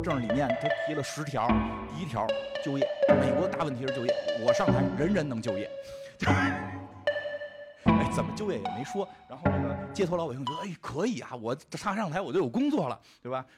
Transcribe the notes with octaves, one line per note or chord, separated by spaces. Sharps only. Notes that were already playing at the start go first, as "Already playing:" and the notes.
Already playing: B1 A2 E3
E5
D5
E5
E5
D5
A1 G2 E3 A3 E4
C#5
D5
D5
C#5
F#2 C#3 G3 B3 D4 D5
C#5
D5
D5
D5
B1 B2 G3 C#4
C#5
G2 D3 G3 C#4
D5
G1 F#2 E3 A3 E4
F#5
F#2 C#3 G3 C#4
B5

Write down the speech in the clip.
政治理念他提了十条，第一条就业，美国大问题是就业，我上台人人能就业，哎，怎么就业也没说。然后这个街头老百姓觉得，哎，可以啊，我上上台我就有工作了，对吧？